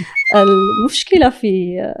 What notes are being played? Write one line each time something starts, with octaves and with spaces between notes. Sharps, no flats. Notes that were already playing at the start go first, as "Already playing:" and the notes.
C#7
C7
D#6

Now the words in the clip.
المشكلة في